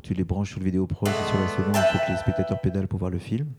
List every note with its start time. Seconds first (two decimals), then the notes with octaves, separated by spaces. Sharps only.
1.05 G#3 A3 B3 D4
1.74 B4 E5 G5 A5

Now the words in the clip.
Tu les branches sur le vidéo proche et sur la sono, il faut que les spectateurs pédalent pour voir le film.